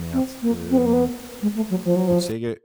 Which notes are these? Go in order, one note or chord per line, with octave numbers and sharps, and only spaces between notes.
C4
A#3
C4
B3
A#3
B3
G#3
A3
F#3
F3
F#3
F3